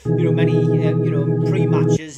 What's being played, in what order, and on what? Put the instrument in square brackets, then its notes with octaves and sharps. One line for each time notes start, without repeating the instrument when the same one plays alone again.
[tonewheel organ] B2 D#3 E3 G#4